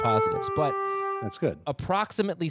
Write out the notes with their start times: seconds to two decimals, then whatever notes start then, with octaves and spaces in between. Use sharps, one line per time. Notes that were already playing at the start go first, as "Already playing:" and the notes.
Already playing: A4
0.32 G4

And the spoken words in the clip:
positives, but That's good. approximately